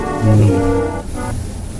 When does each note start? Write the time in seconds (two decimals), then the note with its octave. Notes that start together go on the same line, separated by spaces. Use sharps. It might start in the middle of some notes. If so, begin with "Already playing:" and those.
Already playing: E2 D3 A#3 D4 F#4
0.26 C#5
0.48 E3 A#3 D4 A#4
1.13 F#3 B3 D4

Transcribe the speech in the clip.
うん。